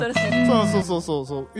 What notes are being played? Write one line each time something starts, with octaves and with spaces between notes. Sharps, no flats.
G#2 E3 E5
D#5
E5